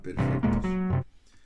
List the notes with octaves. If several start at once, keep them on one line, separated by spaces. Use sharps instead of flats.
A1 G2 C3
D#2 A#2 G#3 A#3
F#3
F#2 C3